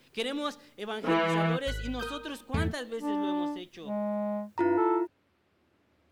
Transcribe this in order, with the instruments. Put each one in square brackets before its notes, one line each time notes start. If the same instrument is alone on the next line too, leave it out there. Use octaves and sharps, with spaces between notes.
[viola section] E3
[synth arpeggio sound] G#1 F#6 B6
A#4 D#6 G6
E2 G2 A3
[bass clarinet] D4
G#3
[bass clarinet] G2 [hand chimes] E4 F4 A#5
[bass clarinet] A4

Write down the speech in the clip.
Queremos evangelizadores y nosotros cuántas veces lo hemos hecho.